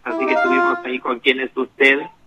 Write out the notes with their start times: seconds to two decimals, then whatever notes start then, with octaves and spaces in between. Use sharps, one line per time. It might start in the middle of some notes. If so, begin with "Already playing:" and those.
0.09 E4
0.18 G4
0.27 D#4
0.36 F5
0.44 F4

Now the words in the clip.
Así que estuvimos ahí con quién es usted.